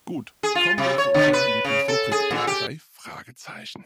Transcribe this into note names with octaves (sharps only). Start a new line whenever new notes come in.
G#4
F4
C3
C#5
D3
B4
C#3
A4
G#4
A#2
G4